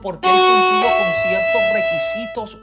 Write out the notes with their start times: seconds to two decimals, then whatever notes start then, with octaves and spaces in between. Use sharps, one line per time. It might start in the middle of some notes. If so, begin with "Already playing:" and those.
0.23 F#4
0.84 E5